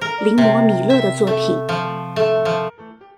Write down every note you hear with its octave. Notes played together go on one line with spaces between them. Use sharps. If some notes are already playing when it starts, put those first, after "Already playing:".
A#4
C3
E5
A3
F3
A3
F3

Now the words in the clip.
临摹米勒的作品。